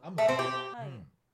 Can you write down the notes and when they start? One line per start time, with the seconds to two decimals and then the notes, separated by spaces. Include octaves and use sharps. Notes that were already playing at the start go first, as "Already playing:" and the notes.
0.18 A3
0.29 C4
0.39 G4